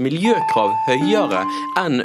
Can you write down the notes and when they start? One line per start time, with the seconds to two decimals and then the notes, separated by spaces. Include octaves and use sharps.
0.25 A5
0.41 A5
1.01 D4
1.36 C6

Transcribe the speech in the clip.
miljøkrav høyere enn